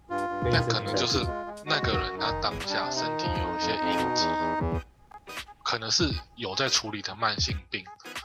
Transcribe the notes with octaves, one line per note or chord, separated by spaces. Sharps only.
G2 F4
G2
D#3
D#3
B2
B2
G#3
G#3
G#3 F#4
D#3
F#4
F#2
D#4
D#3
E2
G3
D4
C3
D#4
D#3
F3
F2
F2
F2
B2
E2
E2
E2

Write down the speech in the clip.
那可能就是那个人他当下身体有一些隐疾，可能是有在处理的慢性病，